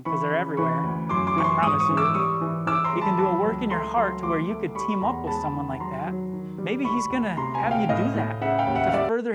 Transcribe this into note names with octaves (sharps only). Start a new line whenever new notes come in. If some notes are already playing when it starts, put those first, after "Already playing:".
E3 B5 C#6
C#3
E3 B5 C#6
D2
F#2 C6 D6
C6 D6
E3 C#6
C6 D6
G#2 C#6 D#6
C#6 D#6
E3
D6 E6
G3 C#6 D#6
E3
E3 D6 E6
A#5 C6
G#3
A5 B5
F#3 A5 B5
C#2
A3 A#5 C6
F#3 A#5 C6
D2 C6 D6
A3
G3 B5 C#6
E2 A#5 C6
G#3 A5 B5
D#3
F#3 A#5 C6
F#3
D#3
G3
D2 B5 C#6
D2
C3 A#5 C6
G#5 A#5
D2
F5 G5
A2 D#5 F5
A2
C#3 E5 F#5
F5 G5
D#2
E5 F#5
F5
G3 D5 E5